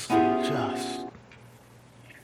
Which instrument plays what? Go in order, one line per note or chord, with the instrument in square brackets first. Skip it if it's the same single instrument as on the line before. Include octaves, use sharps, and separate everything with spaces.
[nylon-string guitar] B3 C#4 E4 F4 G4 G#4